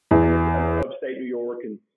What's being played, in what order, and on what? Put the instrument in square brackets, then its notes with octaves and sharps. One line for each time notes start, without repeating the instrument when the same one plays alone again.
[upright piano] E2